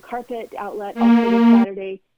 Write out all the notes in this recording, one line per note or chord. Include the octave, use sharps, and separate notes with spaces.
A#3